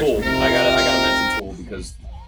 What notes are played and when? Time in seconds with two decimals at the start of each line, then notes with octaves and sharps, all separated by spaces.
0.22 C3 F3 C4 D#4 A#4
0.77 A#4